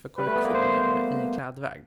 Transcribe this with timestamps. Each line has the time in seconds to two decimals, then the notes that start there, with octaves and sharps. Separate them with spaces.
0.18 G3 B4
0.27 A3
0.36 B3
0.45 A#3
0.54 C5